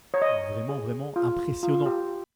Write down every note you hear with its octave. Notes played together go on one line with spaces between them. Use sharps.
C#5
D#5
G#4
F4
F4
F4
G4